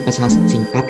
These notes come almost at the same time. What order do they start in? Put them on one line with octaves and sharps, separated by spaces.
A3 D4 F3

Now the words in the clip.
pesan singkat